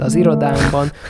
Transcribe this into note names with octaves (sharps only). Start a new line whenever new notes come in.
D3
A3
D#3
G3
A3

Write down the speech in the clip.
az irodámban,